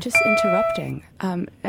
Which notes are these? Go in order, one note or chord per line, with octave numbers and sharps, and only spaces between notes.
E5 D7